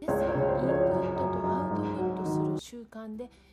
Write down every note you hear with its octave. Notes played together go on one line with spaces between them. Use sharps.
C#2 C#5
C#5
C#3
C5
F3
C#5
F#2
F#2
F#2
G#2
F#3
D#3